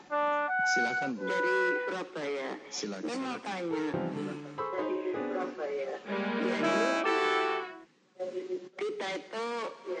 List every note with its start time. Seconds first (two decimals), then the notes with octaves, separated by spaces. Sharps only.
0.12 D4
0.48 F#5
1.19 B4
3.71 A4 A#4
3.94 E3 F3 G3 B3 C4 D#4
4.13 D3 A4
4.58 G#4 A4 C5 B5 C#6 E6
4.78 D#4 G#4 C5 C#5 B5
5.13 B3 C4 D4 G#4 B4
6.05 G3 G#3 A#3
6.63 C#4 D#4 E4
7.04 E4 F#4 G4 A4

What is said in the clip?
Silakan Bu. dari Surabaya. Silakan. Ini mau tanya. Dari Surabaya. Iya ini kita itu